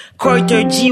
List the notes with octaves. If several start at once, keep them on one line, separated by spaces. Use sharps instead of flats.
F3 G4
C4